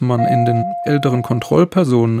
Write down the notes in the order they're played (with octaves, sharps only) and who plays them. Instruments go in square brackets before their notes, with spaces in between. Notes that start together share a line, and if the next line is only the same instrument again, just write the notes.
[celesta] F5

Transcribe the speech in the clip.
man in den älteren Kontrollpersonen